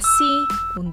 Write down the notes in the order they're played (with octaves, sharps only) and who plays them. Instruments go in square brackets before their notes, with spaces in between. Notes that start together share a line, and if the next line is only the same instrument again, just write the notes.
[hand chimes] E6